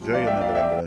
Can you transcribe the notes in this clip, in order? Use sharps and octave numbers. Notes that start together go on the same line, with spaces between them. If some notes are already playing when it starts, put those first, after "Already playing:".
Already playing: C2 A#2 F3
D5 F5
E5 G5
D5 F5
E5 G5